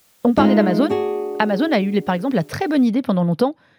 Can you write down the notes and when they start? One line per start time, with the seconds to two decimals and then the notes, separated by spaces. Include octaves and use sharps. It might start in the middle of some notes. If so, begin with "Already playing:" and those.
0.37 G#3 A3 D#4 F4
0.90 D4 F#4 G#4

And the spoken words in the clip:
On parlait d'Amazon. Amazon a eu par exemple la très bonne idée pendant longtemps